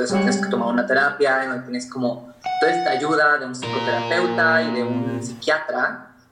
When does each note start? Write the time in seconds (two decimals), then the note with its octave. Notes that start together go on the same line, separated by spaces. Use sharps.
0.10 G3 G#3 G4 C#5 F#5
2.46 F#5
3.64 A#2 A#4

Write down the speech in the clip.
eso, tienes que tomar una terapia, donde tienes como toda esta ayuda de un psicoterapeuta y de un psiquiatra.